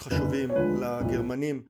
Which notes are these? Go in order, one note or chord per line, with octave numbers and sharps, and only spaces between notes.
F#1 F#2 D3 B4
C#5
D2 D3 F3 G#3 B4
B1 A2 F3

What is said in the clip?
חשובים לגרמנים